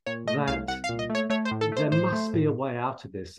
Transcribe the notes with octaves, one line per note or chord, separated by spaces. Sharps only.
A#2 C#5
A3 D#5
C2 F5
C2 F#5
F5
A#2
D#5
A3
C#5
A3 C#5
C5
A2
A4
A3 C5
A2 C5
A3
A2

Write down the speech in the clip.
that there must be a way out of this.